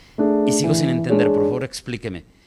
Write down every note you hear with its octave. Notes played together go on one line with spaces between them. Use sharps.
A3 D4 G#4
E3
G#3 D4 G#4 C#5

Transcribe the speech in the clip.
y sigo sin entender, por favor explíqueme.